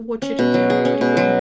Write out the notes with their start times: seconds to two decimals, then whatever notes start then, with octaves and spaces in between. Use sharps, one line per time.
0.22 C#4
0.39 B2
0.54 F#3
0.70 G#4
0.85 C#4
1.01 B2
1.17 F#3